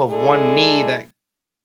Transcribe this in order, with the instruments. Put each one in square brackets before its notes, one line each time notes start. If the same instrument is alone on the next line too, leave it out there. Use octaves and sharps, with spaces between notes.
[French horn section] G#3 D4 E4 G#4 A4